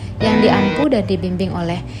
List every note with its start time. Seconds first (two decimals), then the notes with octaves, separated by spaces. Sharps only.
0.21 A#2 E3 B3 A#4 B4 D#5